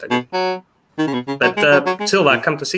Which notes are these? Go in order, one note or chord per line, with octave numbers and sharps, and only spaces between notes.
B2
F#3
D#3
C#3
B2
C#3
F#3
G#3
F#3
F#3
G#3
A#2